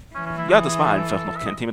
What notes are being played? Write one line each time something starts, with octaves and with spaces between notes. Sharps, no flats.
E3 C#4
C#4
E4
G#4
G#4
A4
G#4
A4
E5
D#5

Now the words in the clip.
ja, das war einfach noch kein Thema.